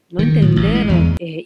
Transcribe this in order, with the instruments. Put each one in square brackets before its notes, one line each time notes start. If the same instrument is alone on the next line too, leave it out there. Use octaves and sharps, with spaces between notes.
[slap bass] D#3
A2
A1
G#3
E2